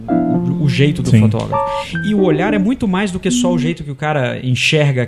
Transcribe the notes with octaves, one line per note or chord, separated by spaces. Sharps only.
F3 B3 D4 E4 E5 F5
F3
C#5 A5 A#5 D6
F2 E3 G6
D#4 F#4 G4
D#2 D4
B3